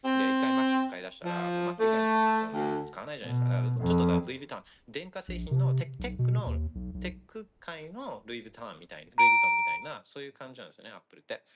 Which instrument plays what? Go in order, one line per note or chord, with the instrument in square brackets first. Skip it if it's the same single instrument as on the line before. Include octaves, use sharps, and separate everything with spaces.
[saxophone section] C4
F3
A3
D2
[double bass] B2
F2
[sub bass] A#1
C3
B1
B2
D#2
B1
B1
[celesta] A#5 D7